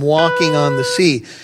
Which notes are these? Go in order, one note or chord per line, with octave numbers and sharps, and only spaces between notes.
B4